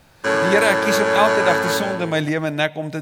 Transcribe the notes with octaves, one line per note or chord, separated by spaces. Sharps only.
F#2 A2 C#5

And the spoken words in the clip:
En Here, ek kies om elke dag die sonde in my lewe nek om te